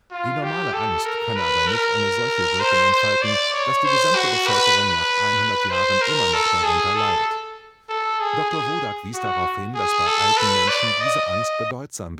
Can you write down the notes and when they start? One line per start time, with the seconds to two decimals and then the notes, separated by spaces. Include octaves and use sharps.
0.11 F4
0.42 G4
0.73 A4
1.04 A#4
1.36 B4
1.67 A#4
2.60 C5
2.92 C5
3.22 D5
3.54 C#5
3.85 C5
4.15 F#4
4.47 B4
4.78 B4
5.70 C5
6.02 A#4
6.34 A4
6.64 G#4
6.95 A4
7.89 A4
8.20 G#4
8.51 G#4
9.14 F#4
9.75 G#4
10.07 A4
10.37 B4
10.68 D5
11.00 D#5